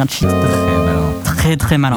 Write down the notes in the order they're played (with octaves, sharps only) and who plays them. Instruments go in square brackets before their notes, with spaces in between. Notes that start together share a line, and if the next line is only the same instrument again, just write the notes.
[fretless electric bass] F#2 [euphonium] A3 [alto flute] C4 [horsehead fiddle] D#5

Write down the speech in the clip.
un cheat dedans. Très malin. Très très malin.